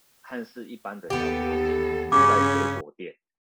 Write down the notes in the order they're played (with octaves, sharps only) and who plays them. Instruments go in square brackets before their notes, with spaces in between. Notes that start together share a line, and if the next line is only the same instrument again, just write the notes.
[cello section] D#2 A4 [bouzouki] B3 G4
[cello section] G2 C#4 [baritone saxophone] C#3 [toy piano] D6